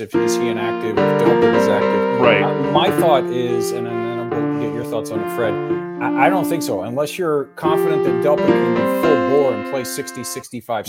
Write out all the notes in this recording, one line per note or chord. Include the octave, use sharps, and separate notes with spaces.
F3 A#3 F4
F4
D3 G3 A#4
F3 A#3
A#3
G3 C4
G3 C4
D3 G3
G3
F3
D3
F3
G4
F4
D3 D4
F3 F4
D3
F3
D4
F3 G4
F3
G3
F3 A#3 C5
G3 C4
C4 F4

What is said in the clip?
If is he inactive? If Delpit is active, right? Uh, my thought is, and then we'll get your thoughts on it, Fred. I, I, don't think so, unless you're confident that Delpit can be full bore and play 60, 65